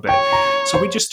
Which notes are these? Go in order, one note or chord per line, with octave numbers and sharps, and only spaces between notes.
C#5 G5
A#5
C5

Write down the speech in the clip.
bit. So we just